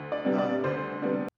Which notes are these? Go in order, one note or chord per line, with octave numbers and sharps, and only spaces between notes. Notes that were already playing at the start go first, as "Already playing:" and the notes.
Already playing: D2
D5
C3 G3 B3 D4
D5
D2 C5
C3 G3 B3 D4